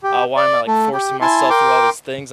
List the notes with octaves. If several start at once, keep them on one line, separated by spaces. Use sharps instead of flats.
G4
D5
A3 A4
G4
E4 G#5 A5 C6
A#4 G5 C6 D6